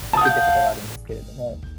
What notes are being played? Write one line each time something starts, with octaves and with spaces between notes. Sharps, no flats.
F5 F#5 A5 D#6 G6